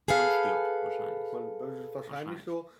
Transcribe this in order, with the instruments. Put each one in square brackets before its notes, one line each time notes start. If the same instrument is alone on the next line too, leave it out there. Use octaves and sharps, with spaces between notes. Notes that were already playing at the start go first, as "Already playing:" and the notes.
[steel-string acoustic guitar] G#4 A4 B4 F5